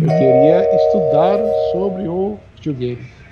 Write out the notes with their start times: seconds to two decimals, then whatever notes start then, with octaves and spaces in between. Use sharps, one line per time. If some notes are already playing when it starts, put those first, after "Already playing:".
0.08 A#4 C#5 D#5 E5 F#5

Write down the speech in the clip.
Eu queria estudar sobre o videogame.